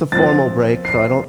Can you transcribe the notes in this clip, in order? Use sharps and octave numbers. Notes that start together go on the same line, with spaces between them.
F3 C4 A6
C7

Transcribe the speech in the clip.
a formal break, though I don't